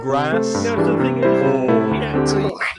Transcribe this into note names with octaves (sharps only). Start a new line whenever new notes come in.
C3
A3 C4 A4 C5
G2
E3 G3 D4
C3
G3 E4 C5
C3
A3 E4
D2
D3 C4 G4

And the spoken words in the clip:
grass, No, so the thing is, or yeah, no, you-